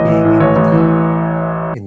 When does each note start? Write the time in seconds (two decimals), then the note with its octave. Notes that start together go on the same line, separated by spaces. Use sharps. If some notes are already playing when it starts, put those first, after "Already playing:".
Already playing: A1 D#5
0.08 E3
0.25 A2
0.40 A1 C#5
0.56 A1
0.72 E3